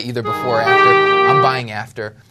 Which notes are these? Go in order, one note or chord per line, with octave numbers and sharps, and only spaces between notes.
G2 D#3 G3 G#4
G#2 D#3 G#3 G4
A#2 F3 A#3 G4